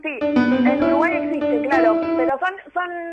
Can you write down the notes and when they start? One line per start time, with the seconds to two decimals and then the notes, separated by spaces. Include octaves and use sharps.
0.21 D4
0.36 B3
0.51 C4
0.66 D4
0.82 E4
1.12 D4
1.41 D4
1.72 E4
2.02 E4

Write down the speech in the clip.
Sí, En Uruguay existe, claro, pero son son